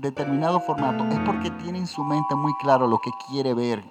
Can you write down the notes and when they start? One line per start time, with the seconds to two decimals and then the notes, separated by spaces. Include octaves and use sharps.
0.17 E4 F#4 B4 D5 F5
0.78 B2 G3 A3 G#4 F6
1.16 F2 B3 C#4 D#4
1.94 G5 B5 C#6